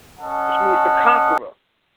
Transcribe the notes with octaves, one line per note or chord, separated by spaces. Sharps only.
C#4 A4 D#5 F#5